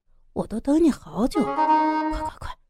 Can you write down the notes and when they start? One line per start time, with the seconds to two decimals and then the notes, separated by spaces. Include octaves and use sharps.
1.35 G#4
1.46 C#4
1.57 D#4
1.68 D#4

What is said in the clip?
我都等你好久了，快快快，